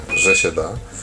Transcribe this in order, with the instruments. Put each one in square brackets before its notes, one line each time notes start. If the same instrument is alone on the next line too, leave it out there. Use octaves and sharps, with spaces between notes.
[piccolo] D#7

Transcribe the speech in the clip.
że się da,